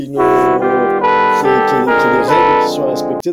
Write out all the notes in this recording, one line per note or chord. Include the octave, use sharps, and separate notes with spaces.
D#3 G3 B3 E4 F#4
F4 G4
A4 B4
G4 A4
D3 F3 G#3 C4 G#4 A#4
A4 B4